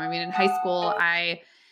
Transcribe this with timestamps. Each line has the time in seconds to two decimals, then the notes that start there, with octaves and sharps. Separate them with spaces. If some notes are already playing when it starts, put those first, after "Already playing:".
Already playing: F#5 A5 D#6 F#6
0.33 F#5 A5 D#6 F#6
0.82 A4 D#5 G#5 D#6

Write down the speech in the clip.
I mean, in high school, I